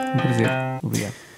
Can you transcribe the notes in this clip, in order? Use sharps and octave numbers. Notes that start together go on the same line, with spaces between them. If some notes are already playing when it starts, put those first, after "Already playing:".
Already playing: C4
F3
C3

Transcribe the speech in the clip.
Um prazer. Obrigado.